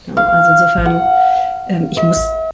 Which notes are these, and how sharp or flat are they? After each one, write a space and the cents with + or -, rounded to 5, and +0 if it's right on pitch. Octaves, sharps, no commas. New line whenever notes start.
F5 -15
F#5 +5
E5 -45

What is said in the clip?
Also insofern, ähm, ich muss